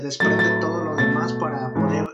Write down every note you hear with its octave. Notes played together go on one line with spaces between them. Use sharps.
A2 F#3 A3 A6
A6
B2 A3 A6
G#2 E3 G#3